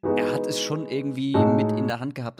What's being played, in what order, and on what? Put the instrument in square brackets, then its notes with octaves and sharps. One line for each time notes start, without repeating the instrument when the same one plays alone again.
[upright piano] E3 G#3 B3 D#4 F#4
A2 G#3 D#4 F#4 A4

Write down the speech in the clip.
er hat es schon irgendwie mit in der Hand gehabt.